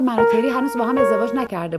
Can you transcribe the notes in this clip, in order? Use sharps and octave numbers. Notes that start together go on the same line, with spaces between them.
A#4
C#5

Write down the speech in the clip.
من و تری هنوز با هم ازدواج نکرده